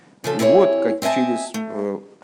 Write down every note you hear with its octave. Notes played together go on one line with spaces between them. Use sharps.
C#3 F3 A4
C3 E4 G#4 A#4 C#5
C4 D#5 E5 G#5 A5
A3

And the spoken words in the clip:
И вот как через э,